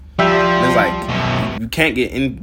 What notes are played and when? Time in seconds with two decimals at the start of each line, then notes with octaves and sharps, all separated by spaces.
0.19 F3 G3 E5 G5
1.09 F#2 B2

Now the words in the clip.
and it's like you, you can't get in.